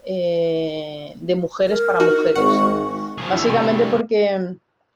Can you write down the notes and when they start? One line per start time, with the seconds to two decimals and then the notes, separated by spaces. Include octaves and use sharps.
1.67 A#4
2.00 D#4 F#4
2.35 G#1 F#5 C#6
3.18 F3 G#4
3.33 G2 D3 E4 E6
3.47 C3 C#6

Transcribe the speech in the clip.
eh, de mujeres para mujeres. Básicamente porque